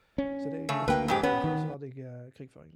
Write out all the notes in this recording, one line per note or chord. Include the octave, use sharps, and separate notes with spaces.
C#4
C#3 A3
D2 A#3 B4 G5
F2 G#2 G4
B3 C#4
D#3